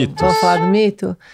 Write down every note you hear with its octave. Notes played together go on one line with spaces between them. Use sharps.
A4